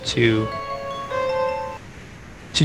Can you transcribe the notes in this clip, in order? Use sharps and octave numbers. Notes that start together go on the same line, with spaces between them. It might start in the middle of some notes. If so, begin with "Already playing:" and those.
Already playing: C5
A4
A4 C#5
E5
F5
C#6
C5 C#5
A5
A5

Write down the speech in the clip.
to, to